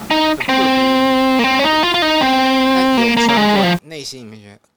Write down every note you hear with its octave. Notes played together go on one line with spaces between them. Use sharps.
D#4
C4
A#3
C4
C#4
D#4
F4
F4
D#4
C4
A#3
A#3
A#3
G#3
G3
F3